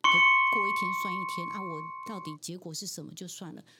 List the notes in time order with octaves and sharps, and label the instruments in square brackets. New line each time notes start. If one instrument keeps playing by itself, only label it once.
[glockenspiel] C6 C#6 C#7